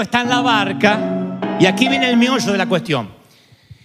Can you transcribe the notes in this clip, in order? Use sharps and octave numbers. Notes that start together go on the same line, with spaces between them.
A#2 C#3
C3 F#3 E5
B2 G3 B3 D#4 E4 G#4
B4 F5
A#3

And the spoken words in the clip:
está en la barca y aquí viene el meollo de la cuestión.